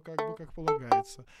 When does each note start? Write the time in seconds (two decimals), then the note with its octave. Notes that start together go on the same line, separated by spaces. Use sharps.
0.19 A3
0.68 A4
0.92 G4